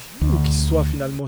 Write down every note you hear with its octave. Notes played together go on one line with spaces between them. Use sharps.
D2